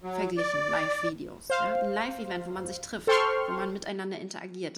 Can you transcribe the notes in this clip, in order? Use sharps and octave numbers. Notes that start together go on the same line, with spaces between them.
F#3
D5
C5 F5
A4 C5 G5 C6 C#6 F6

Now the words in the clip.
verglichen, Live-Videos. Ja? Ein Live-Event, wo man sich trifft, wo man miteinander interagiert.